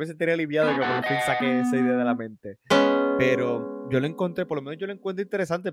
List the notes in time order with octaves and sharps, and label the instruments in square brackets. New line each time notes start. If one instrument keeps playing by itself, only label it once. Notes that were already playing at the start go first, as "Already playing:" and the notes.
[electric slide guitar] B3 C#4
A2 B3 G4 A4 F#5
D#5 F#5
B3
[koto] G#3 B3 C#4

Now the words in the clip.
me sentiría aliviado de que por fin saqué esa idea de la mente. Pero yo lo encontré, por lo menos yo lo encuentro interesante